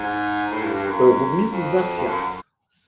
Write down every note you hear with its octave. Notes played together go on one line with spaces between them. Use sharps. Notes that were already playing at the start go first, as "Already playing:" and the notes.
Already playing: G#2
A2
G2
G2
F#2
F2
F2
F#2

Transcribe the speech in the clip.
Então eu vou me desafiar.